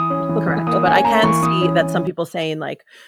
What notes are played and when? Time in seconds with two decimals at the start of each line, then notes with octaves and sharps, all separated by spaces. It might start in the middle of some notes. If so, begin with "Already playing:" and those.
Already playing: E3 D#6
0.10 C#4
0.29 E3
0.48 E3
0.67 A#3 D#6
0.86 C#4 G#5
1.05 A#3 A#5
1.23 E3 C#6
1.42 E3 D#6
1.61 C#4
1.80 E3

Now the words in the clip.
Correct. but I can see that some people saying like,